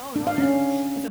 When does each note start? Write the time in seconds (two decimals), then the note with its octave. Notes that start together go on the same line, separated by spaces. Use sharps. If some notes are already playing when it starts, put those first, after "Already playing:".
0.16 D4
0.27 F5
0.38 C#4